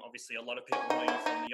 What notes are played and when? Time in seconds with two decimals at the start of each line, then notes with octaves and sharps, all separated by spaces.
0.72 C#4
0.90 D#4
1.08 E4
1.26 D#4